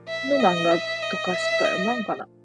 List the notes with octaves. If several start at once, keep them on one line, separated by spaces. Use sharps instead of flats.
E5
D#5
E5
D#5
E5
D#5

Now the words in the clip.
の漫画とかしか読まんかな。